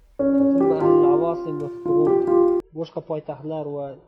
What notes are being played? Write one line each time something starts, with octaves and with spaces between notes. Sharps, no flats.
C#4
C#4
G4
F4
F4
G4
F4